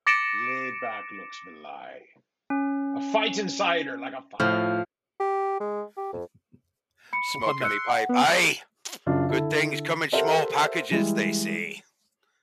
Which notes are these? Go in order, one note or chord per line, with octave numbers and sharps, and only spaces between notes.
D6 A6 A#6 C#7 D7 E7
C#4
A2 F3 F6
G4
G#3
G4
F2
B5 C#7
C6
E6 F#6 C#7
F#5
B3
F#2 C#3 D4 F4
D3 E4 A4
G4 A4 A#4 C5 E5 F#5
E3 G3 G#3 E4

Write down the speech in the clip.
laid back looks belie. A fight inside her like a fire. Smoking me pipe. Aye. Good things come in small packages, they say.